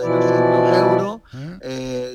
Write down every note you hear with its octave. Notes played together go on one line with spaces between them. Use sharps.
B2 E3 F3 E4 D5